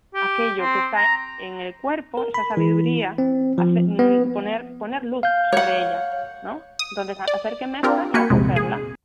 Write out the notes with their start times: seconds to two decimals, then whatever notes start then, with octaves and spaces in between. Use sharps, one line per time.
0.15 G4
0.60 C4
0.96 A#5
2.17 A#4
2.34 B5
2.57 E3
3.18 C4
3.58 F3
3.99 B3
5.23 F5 G6
5.52 C#5 F#5
6.79 D#6
7.28 D5
7.83 C4 D4 F4 G4 A#4
8.14 A#3 F#4 G5 G#5 B5 C#7
8.30 A#1 E2 C3 G#3
8.56 G#4